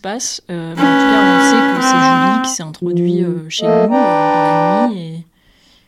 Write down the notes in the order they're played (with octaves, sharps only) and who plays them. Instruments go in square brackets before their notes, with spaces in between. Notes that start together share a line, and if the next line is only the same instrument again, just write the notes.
[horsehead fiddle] C#4 B4
C4
[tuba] F3
[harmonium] A3 A#3 A4 D#5
D4 B4 D5 G5 A#5